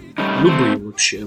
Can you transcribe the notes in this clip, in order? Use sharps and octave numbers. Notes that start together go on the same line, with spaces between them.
G3 A3 C#4 D#4
A3 C4